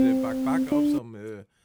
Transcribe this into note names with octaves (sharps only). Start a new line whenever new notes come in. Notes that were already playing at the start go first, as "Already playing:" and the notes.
Already playing: C4
D4